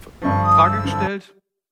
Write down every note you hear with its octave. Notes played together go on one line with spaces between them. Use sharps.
G2 D3 F3 C#6
D#6
E6
D3 F3